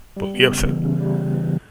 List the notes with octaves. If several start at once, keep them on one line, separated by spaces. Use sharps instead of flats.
G3
B3
C#3
E3
C#3
G3
G3
E3